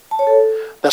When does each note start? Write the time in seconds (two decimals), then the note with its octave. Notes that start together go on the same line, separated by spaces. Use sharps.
0.11 A5
0.19 C#5
0.27 A4